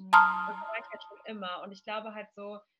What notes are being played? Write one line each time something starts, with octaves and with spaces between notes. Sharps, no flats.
A5 A#5 C6 D#6 F6